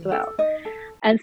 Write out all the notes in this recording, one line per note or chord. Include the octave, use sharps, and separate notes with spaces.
A4 G5
D#4 D#5
A4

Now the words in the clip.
Yes. well. And